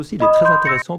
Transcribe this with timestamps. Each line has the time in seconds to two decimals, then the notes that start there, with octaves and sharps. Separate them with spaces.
0.20 D#5 B5 D#6
0.45 C6 G6
0.65 E6 A#6 C#7